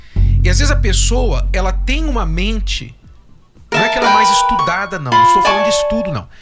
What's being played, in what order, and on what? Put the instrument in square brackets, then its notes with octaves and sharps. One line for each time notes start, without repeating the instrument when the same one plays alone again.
[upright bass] F#1 C3
[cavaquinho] A#4 E5 A5
A#4 B4 G5
C#6
F4 B5 C6
D5 G#5 A5 C#6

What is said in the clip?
E às vezes a pessoa, ela tem uma mente não é que ela é mais estudada, não. Não estou falando de estudo, não.